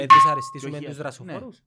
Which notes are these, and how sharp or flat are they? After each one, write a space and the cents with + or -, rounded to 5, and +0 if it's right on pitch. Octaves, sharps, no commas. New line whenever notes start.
C#6 -40